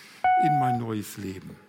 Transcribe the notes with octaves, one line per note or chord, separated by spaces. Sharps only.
F#5